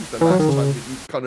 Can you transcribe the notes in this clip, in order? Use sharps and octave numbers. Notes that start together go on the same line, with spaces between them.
E3
F#3
D#3
C#3